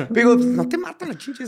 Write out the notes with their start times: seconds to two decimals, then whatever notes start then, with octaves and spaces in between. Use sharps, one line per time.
0.19 B3